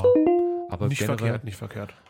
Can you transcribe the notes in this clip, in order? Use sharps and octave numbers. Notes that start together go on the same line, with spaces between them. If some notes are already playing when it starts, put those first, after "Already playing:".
B4
D#4
F4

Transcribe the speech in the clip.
Ja, Aber nicht generell, verkehrt, nicht verkehrt.